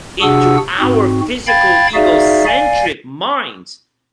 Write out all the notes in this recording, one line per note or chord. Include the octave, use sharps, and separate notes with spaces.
C3 D4 F#4 G#4 F#5 E6
G#2 C4 F#4
F5 G5 B5 G#6 A6
D#4 F#4 G#4 D5 E5 F5
D5 F5 G#5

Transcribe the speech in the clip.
into our physical egocentric minds